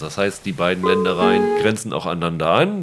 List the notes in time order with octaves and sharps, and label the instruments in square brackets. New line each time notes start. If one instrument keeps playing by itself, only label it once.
[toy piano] F#4 A4
[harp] A#3 [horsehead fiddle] G#4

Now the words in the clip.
Das heißt, die beiden Ländereien grenzen auch aneinander an.